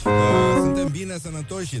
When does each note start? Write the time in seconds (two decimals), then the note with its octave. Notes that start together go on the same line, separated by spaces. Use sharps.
0.06 G#2 C5
0.31 F#3
0.55 C#4